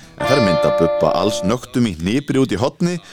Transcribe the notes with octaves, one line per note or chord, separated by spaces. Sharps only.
D4 F4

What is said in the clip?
en þær mynda Bubba alls nögtum í hnýpri út í hotni